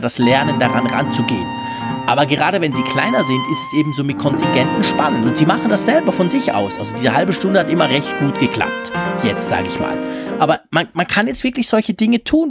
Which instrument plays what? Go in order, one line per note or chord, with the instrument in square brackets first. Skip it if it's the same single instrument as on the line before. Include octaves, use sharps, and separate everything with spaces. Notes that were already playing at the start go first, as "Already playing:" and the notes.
[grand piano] A#2 [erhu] A#5
[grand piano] C3
A#2
C3
A#2
[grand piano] C3 [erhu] C6
[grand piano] A#2
G2
[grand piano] A#2 [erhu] A#5
[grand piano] A#2
C3
[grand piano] C3 [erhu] C6
[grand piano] G2
A#2
C3
D#3
[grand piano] F3 [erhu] A#5
[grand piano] D#4
C4
A#3
[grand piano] G3 [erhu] A#5
[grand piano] D#3 [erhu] C5
[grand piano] F3
D#3
[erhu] A#4
[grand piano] G3
[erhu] A#4
[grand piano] C4
A#3
C4
A#3
C4
D#4
C4
G3
[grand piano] A#3 [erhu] A#4
[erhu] G4
[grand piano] G3
[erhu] A#4
[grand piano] A#3 [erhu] C5
[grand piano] F3 [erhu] C5
[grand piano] G3
[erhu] G4
[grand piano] A#3
[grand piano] C4 [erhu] A#4
[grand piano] D#4
C4
G3
A#3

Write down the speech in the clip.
das lernen, daran ranzugehen. Aber gerade wenn sie kleiner sind, ist es eben so mit Kontingenten spannend. Und sie machen das selber von sich aus. Also diese halbe Stunde hat immer recht gut geklappt. Jetzt sage ich mal. Aber man, man kann jetzt wirklich solche Dinge tun.